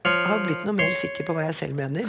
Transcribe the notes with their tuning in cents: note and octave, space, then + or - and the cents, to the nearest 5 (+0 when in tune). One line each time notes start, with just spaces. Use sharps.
F3 +0 C#5 +10
C#5 +0 C6 +0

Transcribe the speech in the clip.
har blitt noe mer sikker på hva jeg selv mener.